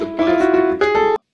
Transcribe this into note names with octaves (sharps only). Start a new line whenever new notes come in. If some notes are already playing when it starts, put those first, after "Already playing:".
Already playing: E4
E4
F4
F#4
F#4
G#4
A4